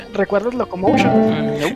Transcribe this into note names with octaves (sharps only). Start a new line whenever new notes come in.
D#4
C4
G3
C3
A3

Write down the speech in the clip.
¿Recuerdas Locomotion? Mm, no.